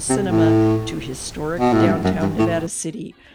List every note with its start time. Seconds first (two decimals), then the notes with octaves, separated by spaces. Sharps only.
0.10 C3
0.28 A2
1.60 B2
1.73 A2
1.86 G2
2.04 F#2
2.22 G2
2.39 A2